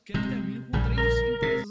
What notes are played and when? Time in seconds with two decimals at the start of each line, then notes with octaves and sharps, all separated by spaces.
0.14 C3 G#3
0.73 A#1 C#3 G3
0.98 A#4
1.42 C3